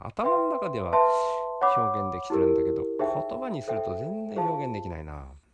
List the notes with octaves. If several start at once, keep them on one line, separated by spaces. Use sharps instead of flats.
B4 E5 G5 C6
B4 E5 A5 C6
C#5 F#5 B5 D6
E4 G4 A#4
D#4 G#4 C5 E5 G5
A4 C5 E5 G5
F4 G#4 C5 F5 A5